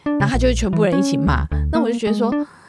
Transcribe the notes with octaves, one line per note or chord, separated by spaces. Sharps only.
D4
C#3
A#1
E3
C#4
D2
D2
A#3
G#3
D4